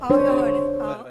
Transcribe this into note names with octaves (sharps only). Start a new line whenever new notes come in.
D4 C5 C#5